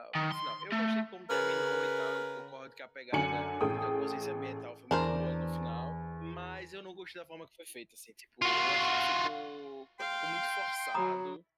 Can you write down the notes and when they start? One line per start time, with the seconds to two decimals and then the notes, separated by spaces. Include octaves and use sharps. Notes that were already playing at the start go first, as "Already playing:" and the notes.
0.15 D#3
0.32 C6
0.72 A3
1.30 C#3 A#4 B4
3.13 F#2 D3 G#5 C#7 F#7
3.61 A1 G#4 A4 G5 D#6
4.91 E2 D4 A#4 C5
8.42 F4 F#4
9.99 F5 G5 C6
10.94 F#3 A#5 B5 D#6